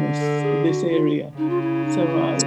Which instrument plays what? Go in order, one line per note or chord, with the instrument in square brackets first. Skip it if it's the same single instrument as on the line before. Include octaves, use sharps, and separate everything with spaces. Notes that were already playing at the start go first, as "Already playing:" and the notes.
Already playing: [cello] D3
[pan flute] A4
G#4
F#4
F4
[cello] C#3 [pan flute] D#4
[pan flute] F4
E4
D#4
E4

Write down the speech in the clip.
this this area. So uh,